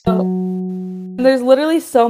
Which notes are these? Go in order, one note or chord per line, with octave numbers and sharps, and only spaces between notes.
F#3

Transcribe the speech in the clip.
so there's literally so